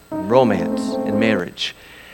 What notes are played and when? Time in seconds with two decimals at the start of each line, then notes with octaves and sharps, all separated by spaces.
0.12 D#4
0.32 C4
0.52 A3
0.72 C4
0.88 A3
0.92 C4
1.12 C4